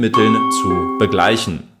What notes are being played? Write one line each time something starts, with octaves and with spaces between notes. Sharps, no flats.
C4 G4 C#6
C4 G4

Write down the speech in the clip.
Mitteln zu begleichen.